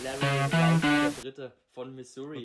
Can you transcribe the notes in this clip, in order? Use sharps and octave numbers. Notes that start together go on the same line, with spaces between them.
C#3
E3
D3